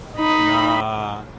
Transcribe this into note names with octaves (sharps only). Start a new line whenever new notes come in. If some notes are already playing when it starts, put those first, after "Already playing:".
D#4 B5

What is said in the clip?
na